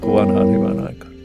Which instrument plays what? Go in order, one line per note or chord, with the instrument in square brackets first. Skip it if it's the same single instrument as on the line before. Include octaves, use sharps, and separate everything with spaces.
[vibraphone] G3 B3 E4 A#4 C#5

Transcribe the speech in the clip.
kuin vanhaan hyvään aikaan.